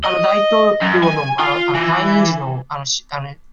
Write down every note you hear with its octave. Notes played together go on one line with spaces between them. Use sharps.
D#5
F#2
G#5
F4
E3